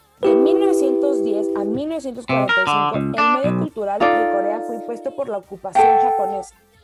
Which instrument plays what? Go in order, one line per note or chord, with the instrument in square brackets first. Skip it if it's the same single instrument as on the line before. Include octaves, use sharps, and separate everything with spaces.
[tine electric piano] E4 G4 B4
[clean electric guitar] C3
A#4
D3
C#2
D4
B1
[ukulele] D#4 F4 A4 D5
A4 F#5 G5